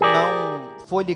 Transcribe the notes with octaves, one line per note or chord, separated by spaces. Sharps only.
G4 G#4 A#4 D5